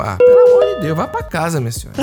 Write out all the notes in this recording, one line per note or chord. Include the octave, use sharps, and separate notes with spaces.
B4
D#5